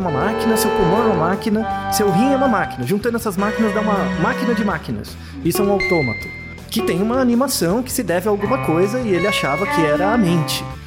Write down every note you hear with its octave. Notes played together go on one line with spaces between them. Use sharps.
D#2 A4
G3 G5
F#3 B4 C#5 D#5 F#6 A#6
F#4
C7
F#4
C3
C#5
D4
C3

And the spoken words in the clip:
uma máquina, seu pulmão é uma máquina, seu rim é uma máquina. Juntando essas máquinas dá uma máquina de máquinas. Isso é um autômato. Que tem uma animação que se deve a alguma coisa e ele achava que era a mente.